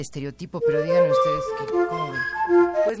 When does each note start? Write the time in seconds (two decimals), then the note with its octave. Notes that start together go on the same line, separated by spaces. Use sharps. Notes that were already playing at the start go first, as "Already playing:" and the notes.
0.60 A#4
0.72 D5
0.88 C5
1.11 D6
1.45 A4
1.71 F4
1.90 C6
2.12 G#6
2.34 A5
2.48 F4
2.73 D#5